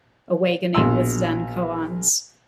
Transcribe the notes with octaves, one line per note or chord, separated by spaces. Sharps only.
A#1 B2 C6 E6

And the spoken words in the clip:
Awakening with Zen Koans.